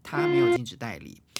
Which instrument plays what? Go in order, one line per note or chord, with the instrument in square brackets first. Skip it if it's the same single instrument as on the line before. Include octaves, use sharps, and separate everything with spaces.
[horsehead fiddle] F4